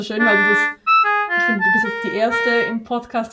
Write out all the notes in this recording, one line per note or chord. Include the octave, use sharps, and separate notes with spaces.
D4
E6
G#4
F4
A5
A#4
A#4